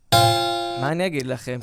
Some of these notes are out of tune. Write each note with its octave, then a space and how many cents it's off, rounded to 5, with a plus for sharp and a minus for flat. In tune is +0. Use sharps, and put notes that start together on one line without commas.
F4 -15 C5 +40 G5 +45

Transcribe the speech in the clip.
מה אני אגיד לכם?